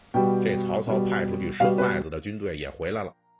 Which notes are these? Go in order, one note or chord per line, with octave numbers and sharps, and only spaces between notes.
B2 G3 G5
B2 G3
B2 G3 F5
B4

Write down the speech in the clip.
这曹操派出去收麦子的军队也回来了，